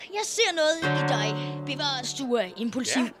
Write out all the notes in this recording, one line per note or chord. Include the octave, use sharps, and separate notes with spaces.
D3 F#3 C5